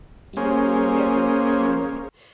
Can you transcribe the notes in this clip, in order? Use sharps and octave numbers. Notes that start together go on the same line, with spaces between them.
A#3 C#4 G#4 C5